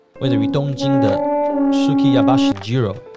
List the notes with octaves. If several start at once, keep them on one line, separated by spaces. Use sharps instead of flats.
C#4
C#4
D4
C#4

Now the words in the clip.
位于东京的 Sukiyabashi Jiro。